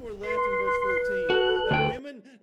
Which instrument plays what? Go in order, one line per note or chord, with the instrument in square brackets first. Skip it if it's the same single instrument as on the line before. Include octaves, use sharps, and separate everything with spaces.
[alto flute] B4 [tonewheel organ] C6
[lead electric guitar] F#4 [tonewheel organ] A4 F#6
[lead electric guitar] D2 G5